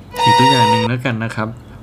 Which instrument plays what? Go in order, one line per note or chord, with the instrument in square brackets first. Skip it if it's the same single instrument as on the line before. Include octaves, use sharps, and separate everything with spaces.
[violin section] B4 A#5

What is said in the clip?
อีกตัวอย่างหนึ่งแล้วกันนะครับ